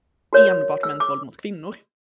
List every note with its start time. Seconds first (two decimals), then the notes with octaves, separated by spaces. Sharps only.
0.33 F#4 A#4 C#5
0.83 E6
1.00 D6